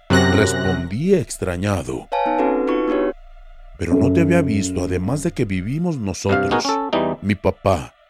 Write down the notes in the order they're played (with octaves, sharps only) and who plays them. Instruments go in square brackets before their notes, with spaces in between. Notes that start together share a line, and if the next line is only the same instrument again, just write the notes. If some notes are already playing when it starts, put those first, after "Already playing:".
[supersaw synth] F#2 C3 F#6 A#6
[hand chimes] B4 C#5 F5 G#5 A5
B3 D#4
C4 C#4 F#4 A4 B4
D#4 F4 F#4 B4 C#6
B3 D4 F#4 G4 C#5
[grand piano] F#2 A4
[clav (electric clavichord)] G2 C3 F5
B3 D#4 F#4 G#4 A#4
C#4 A4
E2 E3 G3 D#4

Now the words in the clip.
Respondí extrañado. Pero no te había visto además de que vivimos nosotros, mi papá,